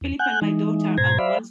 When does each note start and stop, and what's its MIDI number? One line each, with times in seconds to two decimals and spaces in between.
0.01 0.13 40
0.19 0.40 78
0.19 0.40 80
0.19 0.40 90
0.19 0.40 91
0.42 0.98 52
0.42 0.98 56
0.42 0.98 63
0.98 1.18 44
0.98 1.18 47
0.98 1.18 72
0.98 1.18 82
0.98 1.18 92
1.19 1.38 72
1.19 1.38 74
1.19 1.38 76
1.19 1.38 77
1.19 1.38 83